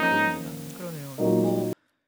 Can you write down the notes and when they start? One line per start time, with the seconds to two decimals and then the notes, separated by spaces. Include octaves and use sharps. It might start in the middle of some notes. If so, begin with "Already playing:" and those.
Already playing: F3 A#3 C#4 D#4
1.18 A#2 F#3 A#3 D#4